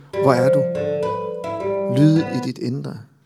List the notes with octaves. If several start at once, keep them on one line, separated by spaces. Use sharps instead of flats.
G3
F3
D3
B4
E4
G3
B3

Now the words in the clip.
hvor er du? Lyde i dit indre.